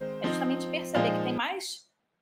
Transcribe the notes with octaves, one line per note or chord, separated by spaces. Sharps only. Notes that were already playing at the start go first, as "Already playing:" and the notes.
Already playing: D#3 G#3 C4 D#4 C5
F3 C4 D#4
A#2 F3 G#3 D#4 F5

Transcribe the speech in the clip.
é justamente perceber que tem mais